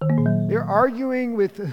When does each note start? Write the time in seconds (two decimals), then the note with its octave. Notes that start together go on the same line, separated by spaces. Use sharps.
0.02 D#3
0.10 A#3
0.18 A#2
0.26 F#3